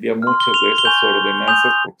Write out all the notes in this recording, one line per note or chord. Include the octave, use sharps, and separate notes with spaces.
C6 F6
G7
F7
G7
G#5 C#6 G6 F7
G#5 D#6 G6 F7